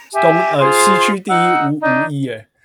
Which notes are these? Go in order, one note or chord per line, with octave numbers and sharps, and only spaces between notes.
G4 E5 G#5
F4 G#4 C5 C6
D#4 F#5 E6
D4 D#4